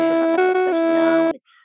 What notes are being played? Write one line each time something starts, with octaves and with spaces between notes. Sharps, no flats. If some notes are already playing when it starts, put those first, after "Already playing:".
Already playing: E4
F#4
F#4
E4